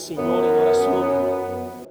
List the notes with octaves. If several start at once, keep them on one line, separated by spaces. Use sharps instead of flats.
F#2 B3